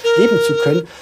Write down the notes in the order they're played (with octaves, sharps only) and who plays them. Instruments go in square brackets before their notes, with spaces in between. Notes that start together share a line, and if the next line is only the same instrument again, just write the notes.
[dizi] A#4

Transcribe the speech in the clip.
leben zu können.